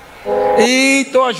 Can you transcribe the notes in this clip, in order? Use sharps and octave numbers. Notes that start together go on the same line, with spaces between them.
G#3 C4 G#4 B4